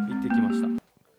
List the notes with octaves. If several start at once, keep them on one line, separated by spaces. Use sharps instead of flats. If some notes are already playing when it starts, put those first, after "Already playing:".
Already playing: G#3
C4
A#3
G4